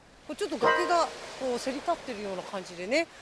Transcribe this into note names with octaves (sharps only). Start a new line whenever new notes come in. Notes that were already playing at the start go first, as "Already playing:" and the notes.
A#4 C5 D#5 B5